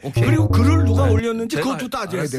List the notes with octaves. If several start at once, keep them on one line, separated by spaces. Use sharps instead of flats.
A#2
A#2
G#2
F#2